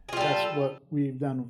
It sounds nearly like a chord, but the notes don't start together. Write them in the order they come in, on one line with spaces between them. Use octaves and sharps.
G#4 F4 G3 A4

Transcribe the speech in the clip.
That's what we've done.